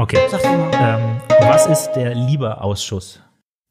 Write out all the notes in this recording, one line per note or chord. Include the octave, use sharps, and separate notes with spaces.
C4
C#4
C#4
D#4
C#4
D#4